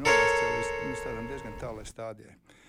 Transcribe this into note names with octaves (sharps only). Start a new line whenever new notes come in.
A4 A#4 C5 C#5